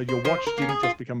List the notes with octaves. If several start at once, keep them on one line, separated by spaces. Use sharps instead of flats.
C5
F3 C5
A#4
A#3 C#4
G#4
F4